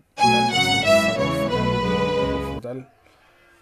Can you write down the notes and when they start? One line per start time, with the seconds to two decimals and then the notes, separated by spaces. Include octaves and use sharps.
0.19 B1 B2 F#3 A3 G#5
0.52 G#1 F#2 C#3 F#3 F#5
0.84 F#2 E3 G#3 E5
1.17 E2 C#3 E3 G#3 C#5
1.49 B1 B2 F#3 A3 B4
1.83 F#2 D3 G#3
2.14 C#2 C#3 G#3